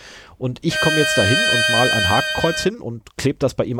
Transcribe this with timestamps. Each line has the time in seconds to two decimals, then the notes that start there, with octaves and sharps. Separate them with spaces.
0.72 D#5 G6